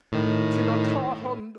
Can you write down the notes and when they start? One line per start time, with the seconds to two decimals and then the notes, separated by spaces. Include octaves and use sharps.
0.12 A2 D#3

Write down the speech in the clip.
til å ta hånd